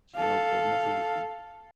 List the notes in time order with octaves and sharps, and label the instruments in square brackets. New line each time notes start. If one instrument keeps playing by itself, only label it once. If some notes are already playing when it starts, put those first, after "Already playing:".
[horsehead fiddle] A4 F5